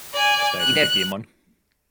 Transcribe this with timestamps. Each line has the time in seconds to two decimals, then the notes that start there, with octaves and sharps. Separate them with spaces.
0.14 D5 G#5
0.60 F#6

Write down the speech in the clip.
Onko tämä joku Ite... Digimon?